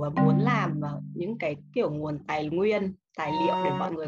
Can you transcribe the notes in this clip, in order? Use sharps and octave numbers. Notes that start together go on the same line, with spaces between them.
D3 G3 C4
F#3 A#5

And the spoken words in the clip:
và muốn làm ờ, những cái kiểu nguồn tài nguyên, tài liệu để mọi người